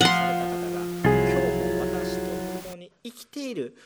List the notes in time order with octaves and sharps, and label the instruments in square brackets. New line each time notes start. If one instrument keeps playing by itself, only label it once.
[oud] F3 [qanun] F#5 C6
[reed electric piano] C2 G#4 [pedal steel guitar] F#3 E4 F4